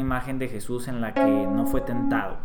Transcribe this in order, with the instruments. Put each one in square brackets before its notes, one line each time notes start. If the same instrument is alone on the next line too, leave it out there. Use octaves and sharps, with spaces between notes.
[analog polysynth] C#4 [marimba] C5 E5